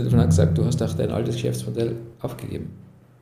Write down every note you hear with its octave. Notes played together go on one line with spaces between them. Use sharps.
F#2 D#3 E3